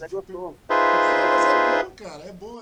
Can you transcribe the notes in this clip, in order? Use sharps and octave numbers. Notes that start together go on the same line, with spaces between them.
D#4 F4 G#4 B4 C5 E5